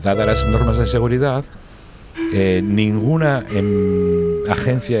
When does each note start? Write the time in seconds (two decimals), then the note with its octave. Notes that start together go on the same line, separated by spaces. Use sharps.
0.15 C2 B4 E5
2.16 E4
3.49 G#4
4.52 G3